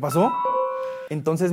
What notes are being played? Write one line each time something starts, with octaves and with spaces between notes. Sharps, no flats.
E6
B5
C#6
C5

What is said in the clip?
pasó? Entonces